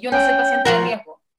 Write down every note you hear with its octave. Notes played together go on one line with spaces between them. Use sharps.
C#4 G5
F3 F#4 A#4